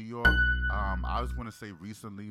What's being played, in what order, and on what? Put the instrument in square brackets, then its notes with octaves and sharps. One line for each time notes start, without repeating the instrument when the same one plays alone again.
[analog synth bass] B1 [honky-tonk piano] F#6